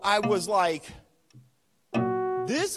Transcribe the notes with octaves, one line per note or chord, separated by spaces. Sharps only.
A#3
F#2 A#2 F#4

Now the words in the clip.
I was like, this